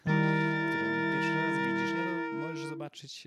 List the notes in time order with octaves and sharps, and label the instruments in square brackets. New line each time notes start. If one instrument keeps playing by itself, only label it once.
[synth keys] D#3 G3 [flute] E4 [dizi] A#4 [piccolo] A6